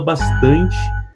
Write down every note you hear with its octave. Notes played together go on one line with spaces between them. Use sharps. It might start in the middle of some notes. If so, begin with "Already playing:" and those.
G#1 G2 G#5 F#6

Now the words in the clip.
bastante,